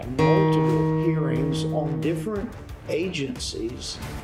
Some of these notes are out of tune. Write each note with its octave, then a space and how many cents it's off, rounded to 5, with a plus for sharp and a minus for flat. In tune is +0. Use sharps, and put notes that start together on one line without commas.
D#3 +25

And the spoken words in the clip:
multiple hearings on different agencies